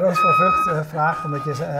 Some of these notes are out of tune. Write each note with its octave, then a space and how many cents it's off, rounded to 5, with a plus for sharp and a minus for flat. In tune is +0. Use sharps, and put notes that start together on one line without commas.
D#6 +30
D#6 -5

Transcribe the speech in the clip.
Roos van Vught eh, vraagt, omdat je,